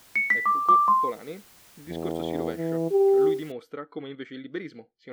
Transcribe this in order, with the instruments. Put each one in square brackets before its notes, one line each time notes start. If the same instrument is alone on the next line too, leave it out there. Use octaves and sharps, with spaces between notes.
[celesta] C#7
B6
D6
D6
C6
[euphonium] E2
E3
G4